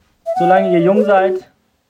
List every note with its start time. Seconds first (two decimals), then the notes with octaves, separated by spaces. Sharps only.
0.26 E5
0.35 F#5
0.57 E5
0.79 D5
0.95 B4
1.01 D5
1.17 F#4